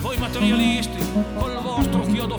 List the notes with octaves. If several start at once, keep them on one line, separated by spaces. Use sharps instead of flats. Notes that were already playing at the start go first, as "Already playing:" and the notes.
G#3
A#3
G#3
G#3
B3
C#4
F#3
G#3